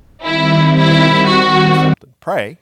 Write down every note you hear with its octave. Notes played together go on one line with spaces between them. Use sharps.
D#3 G3 C4 E4
E4
F#4